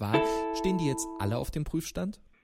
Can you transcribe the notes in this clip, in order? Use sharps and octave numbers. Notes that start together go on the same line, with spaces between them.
E4 A4